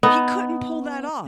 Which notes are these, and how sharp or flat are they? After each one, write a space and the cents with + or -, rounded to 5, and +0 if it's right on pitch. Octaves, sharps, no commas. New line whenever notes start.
B3 +10 D#4 +0